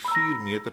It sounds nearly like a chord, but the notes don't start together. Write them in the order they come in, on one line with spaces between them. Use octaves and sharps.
B5 E6 A#5 A#6